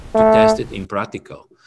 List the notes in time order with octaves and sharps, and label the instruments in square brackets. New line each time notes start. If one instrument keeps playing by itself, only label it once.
[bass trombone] A3